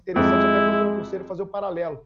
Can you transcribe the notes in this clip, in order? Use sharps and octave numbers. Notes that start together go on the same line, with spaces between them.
F2 G#3 E4